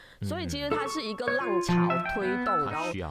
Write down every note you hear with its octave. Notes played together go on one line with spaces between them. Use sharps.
A4
C#6
C#5
F4
F3
E5
G5
B3
E6
D#4